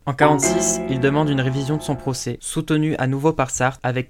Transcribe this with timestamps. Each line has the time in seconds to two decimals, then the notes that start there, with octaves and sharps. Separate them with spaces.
0.20 C#3 F#4 F#5 A#5
0.43 D2 F3 F#3 E4 C7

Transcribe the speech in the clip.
En 46, il demande une révision de son procès, soutenu à nouveau par Sartre avec